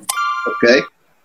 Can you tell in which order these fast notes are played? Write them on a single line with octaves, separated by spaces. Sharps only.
C6 D6 F6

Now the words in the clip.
Ok. Le